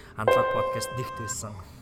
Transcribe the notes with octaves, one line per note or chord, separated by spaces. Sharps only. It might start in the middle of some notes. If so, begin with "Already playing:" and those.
C5